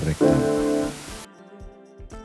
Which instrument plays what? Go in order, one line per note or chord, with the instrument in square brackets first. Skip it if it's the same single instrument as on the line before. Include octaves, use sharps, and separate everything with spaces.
[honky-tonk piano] D3 A3 C4 E4